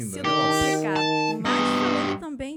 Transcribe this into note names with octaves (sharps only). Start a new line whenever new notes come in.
D#3 G4
A5
G2 B3 D#5